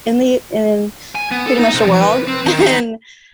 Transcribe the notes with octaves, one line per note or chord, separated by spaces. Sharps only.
G#5
B3
A4
D#4
C3
F3
B4
C4
D#3
D#4